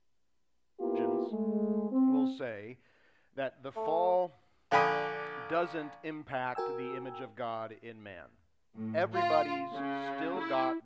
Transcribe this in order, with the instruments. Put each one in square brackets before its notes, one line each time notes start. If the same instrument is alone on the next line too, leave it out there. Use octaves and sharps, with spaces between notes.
[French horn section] A#3 B3 E4 F4 G4 A#4
G#3 A3
C4
[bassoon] A3
[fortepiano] A#1 D3 G5 G#5 B5 D#6
[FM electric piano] F#4 A#4 G5 G#5 E6
[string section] A2
F4
C#3
E4